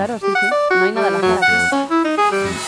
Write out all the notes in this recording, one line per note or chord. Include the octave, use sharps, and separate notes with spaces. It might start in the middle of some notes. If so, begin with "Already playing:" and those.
G4
F#5
D5
F#4
G3
F#3
F#5
C#4
E4
D#4
G#4
G3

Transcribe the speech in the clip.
Claro, sí, sí. No hay nada al azar aquí.